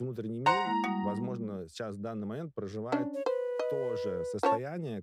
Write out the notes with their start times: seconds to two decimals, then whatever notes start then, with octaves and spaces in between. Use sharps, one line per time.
0.46 C5 F#5 A#5
0.65 G#3 A#3 E4
0.84 G3 F#4 D#6
2.92 C#4 D4
3.14 C#5
3.26 B4 C5
3.59 D#5
4.43 F3 C#4 C#5 A5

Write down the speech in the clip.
внутренний мир, возможно, сейчас в данный момент проживает то же состояние,